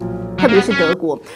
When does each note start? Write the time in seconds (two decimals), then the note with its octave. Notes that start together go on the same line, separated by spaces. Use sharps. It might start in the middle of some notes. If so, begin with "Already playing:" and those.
Already playing: B1 A#2 F3
0.39 F#3
0.48 A#3
0.55 B3
0.71 C#4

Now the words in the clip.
特别是德国，